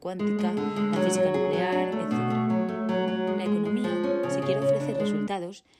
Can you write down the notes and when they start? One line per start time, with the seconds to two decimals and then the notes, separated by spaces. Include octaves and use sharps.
0.19 G#3
0.39 G#3
0.57 D3
0.76 G#3
0.96 F#3
1.15 F#3
1.34 G#4
1.53 F#3
1.72 D4
1.92 A3
2.11 B2
2.30 A3
2.50 F#3
2.69 A3
2.89 F#3
3.08 F#3
3.27 G#3
3.46 G#3
3.65 G#3
3.84 F3
4.03 C#4
4.23 C#3
4.42 C#3
4.62 C#3
4.80 D4
5.00 G#3